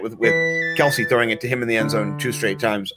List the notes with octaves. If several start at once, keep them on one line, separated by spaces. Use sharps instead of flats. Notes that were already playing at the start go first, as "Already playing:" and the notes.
E3 B6
A6
D3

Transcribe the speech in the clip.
with with Kelce throwing it to him in the end zone two straight times.